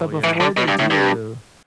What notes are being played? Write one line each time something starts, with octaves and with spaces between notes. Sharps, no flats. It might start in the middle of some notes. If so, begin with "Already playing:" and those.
E3
D3
B2
G2
A2
G2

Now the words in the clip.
but yeah. before they do,